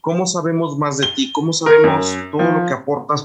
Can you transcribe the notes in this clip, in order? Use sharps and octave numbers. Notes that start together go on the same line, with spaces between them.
G7
A#4
F#2
F3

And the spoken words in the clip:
¿Cómo sabemos más de ti? ¿Cómo sabemos todo lo que aportas?